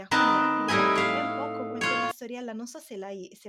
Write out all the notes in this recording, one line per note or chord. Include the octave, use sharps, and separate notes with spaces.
D#3 B3 C4 D#4 A#4 A5
A2 G3 D#4 E4 G#5
A3 F5
F4 C#5